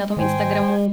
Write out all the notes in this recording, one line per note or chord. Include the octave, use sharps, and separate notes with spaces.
G#2 D#3 C5 G5 G#5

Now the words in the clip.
na tom Instagramu,